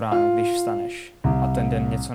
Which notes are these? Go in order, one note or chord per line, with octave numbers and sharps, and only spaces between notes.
F4
C2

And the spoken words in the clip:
ránu, když vstaneš a ten den něco